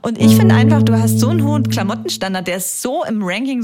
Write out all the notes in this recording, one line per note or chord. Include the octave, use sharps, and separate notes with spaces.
A2 A3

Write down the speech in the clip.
Und ich finde einfach, du hast so einen hohen Klamottenstandard, der ist so im Ranking